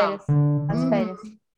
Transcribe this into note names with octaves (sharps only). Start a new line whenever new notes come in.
D3
E3